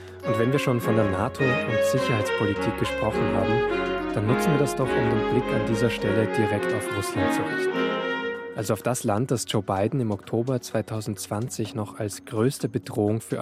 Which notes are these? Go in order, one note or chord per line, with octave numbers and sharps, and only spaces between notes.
F#3 C#4 C#5
C5
F3 G#3 C4 C#5
D#3 G#3 C#4 D#5
C#5
F#3 C4 C5
A#4
F#3 C#4
C5
D#3 F#3 A#3 C#4 G#4
G#4
F#3 C#4 F4
D#4
D#3 G#3 C4 F4
D#3 G#3 C#4 F#4
G#4
F3 G#3 C#4 C5
A#4
F#3 C#4 A#4
G#4
F3 C4 F#4
F4
D#3 A#3 C#4 D#4
F#4
F3 G#3 C4 A#4
A#4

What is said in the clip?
Und wenn wir schon von der NATO und Sicherheitspolitik gesprochen haben, dann nutzen wir das doch, um den Blick an dieser Stelle direkt auf Russland zu richten. Also auf das Land, das Joe Biden im Oktober 2020 noch als größte Bedrohung für